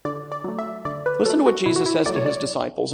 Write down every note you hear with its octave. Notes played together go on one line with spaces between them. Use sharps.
D3 D5
D5
F#3 A3
E5
D3 D5
B4
F#3 A3 A4
F#4
B2 E4
F#4
E4
F#3 A3 D5
C#5
D5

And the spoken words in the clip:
Listen to what Jesus says to his disciples